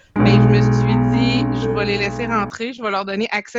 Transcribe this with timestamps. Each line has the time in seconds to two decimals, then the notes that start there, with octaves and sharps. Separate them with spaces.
0.16 B1 B2 G#3 D4
0.89 B3
1.14 C4
1.38 D4
1.63 A4